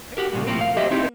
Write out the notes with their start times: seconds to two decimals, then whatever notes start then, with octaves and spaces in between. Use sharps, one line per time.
0.17 F#4 G4 A#4
0.33 G2 A#2 C#3
0.47 A2 F3 A#3 C4
0.61 F5
0.77 F#3 G4 D#5 E5
0.91 C4 D#4 E4 G4